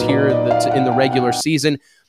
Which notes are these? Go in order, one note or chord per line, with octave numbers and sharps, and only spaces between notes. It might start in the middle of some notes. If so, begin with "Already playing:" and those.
Already playing: A#2 F#3 A#3 D#4 B4
D5
D#5
F5
F#5
G5
F#5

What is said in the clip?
here in the regular season